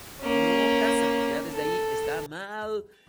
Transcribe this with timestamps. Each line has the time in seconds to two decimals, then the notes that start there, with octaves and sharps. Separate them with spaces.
0.20 A#3 C#4
1.50 A4